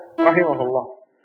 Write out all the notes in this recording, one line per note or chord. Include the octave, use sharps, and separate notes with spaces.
E4